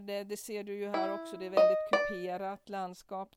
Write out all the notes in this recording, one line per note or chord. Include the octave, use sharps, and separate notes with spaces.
E4
D#5
D5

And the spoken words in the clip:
Det, det, ser du ju här också. Det är väldigt kuperat landskap.